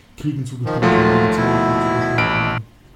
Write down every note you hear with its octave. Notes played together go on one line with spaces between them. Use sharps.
D#3 F3
D#2 F3 F#3 A3 F4
B2 E4
A1 D7